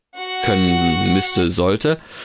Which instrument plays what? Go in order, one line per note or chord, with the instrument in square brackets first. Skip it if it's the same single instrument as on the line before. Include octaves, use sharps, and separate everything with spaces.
[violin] F#4 F#5